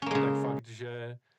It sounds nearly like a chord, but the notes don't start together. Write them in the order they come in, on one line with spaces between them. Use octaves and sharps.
C#4 A#3 G#3 C#3